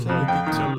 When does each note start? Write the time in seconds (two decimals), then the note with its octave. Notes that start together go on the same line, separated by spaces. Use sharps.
0.09 F2
0.28 F2 G5
0.46 D#3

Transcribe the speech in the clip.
seal olid kõik Seal...